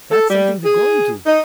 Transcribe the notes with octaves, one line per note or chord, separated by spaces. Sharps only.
A4
G3
G#4
D#4